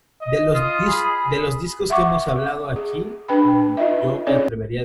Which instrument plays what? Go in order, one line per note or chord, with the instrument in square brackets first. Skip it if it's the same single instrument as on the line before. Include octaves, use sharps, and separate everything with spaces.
[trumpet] D#5
[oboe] F4 [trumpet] D#6
[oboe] G#4 [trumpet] B5
[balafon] E5 F#5 C#6 D6
G#4
D4 B4 G5 B5
D#4 F4 D#5 E5
C#4 D#4 G#4 A4 C#5 D5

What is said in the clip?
de los, dis- de los discos que hemos hablado aquí, mm, yo me atrevería a